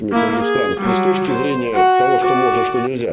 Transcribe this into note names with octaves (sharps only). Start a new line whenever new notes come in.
A#3 E4
G#4
F#3 G3
C5
F#4 F#5
F#4 D5